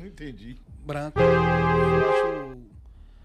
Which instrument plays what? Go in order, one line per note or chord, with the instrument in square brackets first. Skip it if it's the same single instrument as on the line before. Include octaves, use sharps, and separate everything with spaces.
[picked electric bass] E1 E3 [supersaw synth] G4 G#4 C5